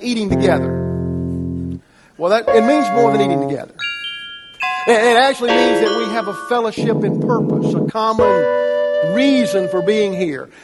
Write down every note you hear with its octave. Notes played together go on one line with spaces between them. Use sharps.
F2 C3
C#5 F5
C#3
F6 G#6 D7 F7
G7
F#5 C6 G#6 D#7 E7
E4 F4 G#4 C5 D5 F5
C#6 D6 F#6
D3 D#3 F3 G#3 A3 B3
B4 D5